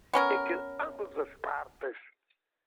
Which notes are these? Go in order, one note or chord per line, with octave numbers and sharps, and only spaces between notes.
B3 C#4 A#4